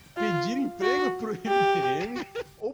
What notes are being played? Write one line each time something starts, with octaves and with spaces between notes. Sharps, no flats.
F4
F#4
G4